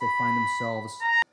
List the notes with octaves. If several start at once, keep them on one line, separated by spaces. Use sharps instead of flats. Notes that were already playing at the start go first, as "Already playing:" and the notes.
Already playing: B5
A#5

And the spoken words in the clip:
They find themselves